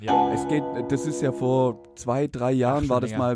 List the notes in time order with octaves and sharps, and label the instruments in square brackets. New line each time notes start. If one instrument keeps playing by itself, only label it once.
[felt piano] C#2 C#4 B4 [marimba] F#5 G#5 A5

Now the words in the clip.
Ja. Es geht, das ist ja vor zwei, drei Jahren schon war das länger.